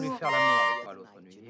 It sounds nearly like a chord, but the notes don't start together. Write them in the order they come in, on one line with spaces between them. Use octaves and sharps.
C6 A#5 D5